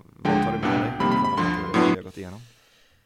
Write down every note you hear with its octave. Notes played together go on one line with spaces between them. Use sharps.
D2 D3 F3 G#3 G5
C2 A#2 G3 B3 D4
F2 C3 D#3 G3 A#3 B5
B5
B5
D2 D3 F3 C6
A2 F#3 B3 D4